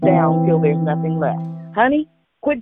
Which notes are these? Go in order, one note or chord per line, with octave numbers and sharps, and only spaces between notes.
E3 C4